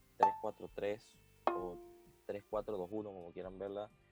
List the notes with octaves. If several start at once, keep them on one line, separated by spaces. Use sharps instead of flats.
A5
F4